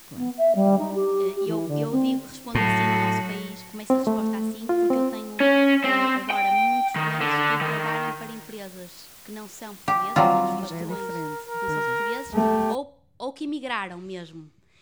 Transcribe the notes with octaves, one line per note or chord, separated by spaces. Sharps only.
B3
E5
G3
D#4
G4
G4
E3
D3
C4
A2 F#3 F#4
C4
A3
F4
C4
C#4
C4
G5
D#3
D3
D#3
G4
F#3 G3 C4 F4
A#4
A#4
A3 G4